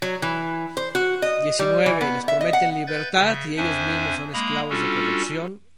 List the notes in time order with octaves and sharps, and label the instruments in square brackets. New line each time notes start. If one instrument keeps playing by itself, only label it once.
[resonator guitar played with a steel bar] F#3
E3
C5
F#4
D#5
G3
E3
B3
E5
D#5
F#5
[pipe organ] B4 G6 A6
C#3 E5
F2 D4 C5 E5 G#5
G#3 A#3 A#5 B5 D#6
G3 C#4 D4 F4 F#4 A4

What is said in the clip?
19. Les prometen libertad y ellos mismos son esclavos de corrupción,